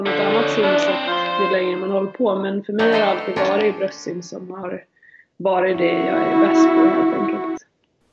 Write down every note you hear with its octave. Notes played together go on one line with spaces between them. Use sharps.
D3 F3
C#4 D#4
B3 D4 E4
C4
F3 C5 C6
F#3 A3 D4 D#4 G4 C#5
A4 B4 C5 D#5 F5 G5
C#4 D4 F4 F#4 A#4
E4 F#4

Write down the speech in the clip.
något annat simsätt ju längre man håller på men för mig har det alltid varit bröstsim som har varit det jag är bäst på helt enkelt.